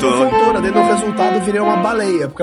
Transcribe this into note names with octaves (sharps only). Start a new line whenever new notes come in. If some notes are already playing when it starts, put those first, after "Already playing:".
Already playing: A3 C4
A4
F4
F#4
C4 D#4 F4